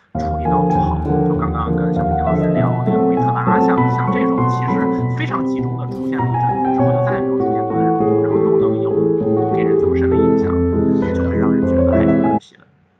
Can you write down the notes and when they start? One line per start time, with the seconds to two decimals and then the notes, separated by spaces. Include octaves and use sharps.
0.15 D#2 F5
0.45 D3 F3 A#3 G#5
0.70 G#5
0.75 D#2 G5
1.05 D3 F3 A#3 F#5
1.35 D#2
1.66 D3 F3 A#3
1.96 D#2 F5
2.11 F#5
2.26 D3 F3 A#3 E5
2.41 D#5
2.56 B2 E5
2.87 F#3 A3 C4
3.17 B2 G#5
3.47 F#3 A3 C4 A5
3.77 B2 B5
4.07 F#3 A3 C4 C#6
4.38 B2 C6
4.68 F#3 A3 C4 B5
4.98 B2
5.29 G3 C4
5.58 B2
5.89 G3 C4
6.18 B2 A#5
6.34 G#5
6.49 G3 C4 G#5
6.65 G5
6.79 B2 C#5
7.09 G3 C4 G4
7.40 A2 F#4
7.70 E3 A3 F#4
8.00 A2 G#4
8.30 E3 A3 G4
8.60 A2 G4
8.91 E3 A3 G#4
9.21 A2 G#4
9.36 F#4
9.51 E3 A3 G4
9.66 G#4
9.82 F2 G4
10.11 C3 E3 G#3 A4
10.42 F2
10.72 C3 E3 G#3
11.02 F2 B4
11.32 C3 E3 G#3
11.62 F2 C5
11.78 C#5
11.92 C3 E3 G#3 E5
12.08 E5
12.23 A2 G#5